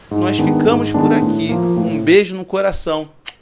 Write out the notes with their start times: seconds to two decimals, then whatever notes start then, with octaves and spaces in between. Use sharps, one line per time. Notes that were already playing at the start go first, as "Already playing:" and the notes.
0.11 G#2
0.38 D#3 G#3 B3 D4
0.67 G#2
0.94 D#3 G#3 B3 D4
1.22 A2
1.49 F3 A#3
1.77 A2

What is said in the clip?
Nós ficamos por aqui. Um beijo no coração